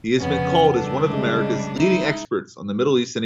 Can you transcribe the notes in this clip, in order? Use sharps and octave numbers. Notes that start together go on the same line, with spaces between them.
F2 C#3 B3 C#4
C#3 G3 D4 A4
G#3 A3
D#4 E4